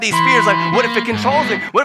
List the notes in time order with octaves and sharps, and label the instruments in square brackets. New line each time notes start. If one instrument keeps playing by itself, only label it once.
[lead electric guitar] E3 [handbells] B5 C6 B6
[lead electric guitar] A#3
G#2
[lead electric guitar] G3 B3 [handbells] B6